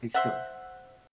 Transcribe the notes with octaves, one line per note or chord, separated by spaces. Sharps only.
C5 E5 F#5